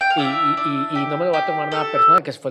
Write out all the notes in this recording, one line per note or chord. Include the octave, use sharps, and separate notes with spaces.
G5
F5
D4 E4 E5
D4
G4
G4
A4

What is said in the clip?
y, y, y, y no me lo va a tomar nada personal, que eso fue